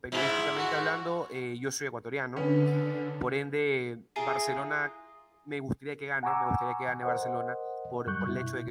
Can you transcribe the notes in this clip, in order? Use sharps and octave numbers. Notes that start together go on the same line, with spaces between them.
G#2 E4
F#4
D3 B3 C#4
E4 F4 G#4 A#5
F#5 G#5 A#5 C#6 D6 E6
A#4 C5 D#5 F#5
F#2 G3 C#6 F#6 G6
B2 E4